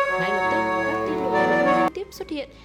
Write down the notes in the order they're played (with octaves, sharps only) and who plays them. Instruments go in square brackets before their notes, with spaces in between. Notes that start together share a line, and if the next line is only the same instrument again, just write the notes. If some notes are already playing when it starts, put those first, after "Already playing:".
Already playing: [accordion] C#5
F#3
A2
A2
F#3
E2 D5
D5
F#3 C#5